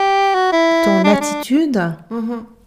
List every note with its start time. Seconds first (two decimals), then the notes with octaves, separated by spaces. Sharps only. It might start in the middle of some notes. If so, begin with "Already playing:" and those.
Already playing: G4
0.35 F#4
0.52 E4
1.04 D4
1.13 C#4
1.21 D4